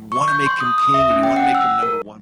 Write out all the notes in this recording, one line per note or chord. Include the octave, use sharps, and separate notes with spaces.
C#6
G6
C6
D#6
D#6
E5
C#4
G5
F#5
E6
A#4